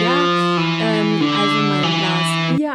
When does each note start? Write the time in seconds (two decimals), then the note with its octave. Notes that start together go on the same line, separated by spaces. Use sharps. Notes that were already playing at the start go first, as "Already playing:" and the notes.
Already playing: F3
0.57 E3
1.21 D3
1.83 E3